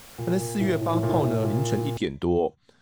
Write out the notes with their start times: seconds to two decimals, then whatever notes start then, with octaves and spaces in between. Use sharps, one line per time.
0.18 A#2
0.39 A#2
0.61 A2
0.81 A2
0.88 A#2
0.95 A2
1.03 A#2
1.09 A2
1.17 A#2
1.23 A2
1.43 A#2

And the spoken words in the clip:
那在四月八号呢凌晨一点多，